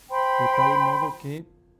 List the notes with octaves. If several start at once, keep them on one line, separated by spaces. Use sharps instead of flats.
C5 G5 B5 C6